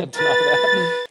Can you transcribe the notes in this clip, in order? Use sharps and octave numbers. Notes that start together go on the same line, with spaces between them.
B4 A6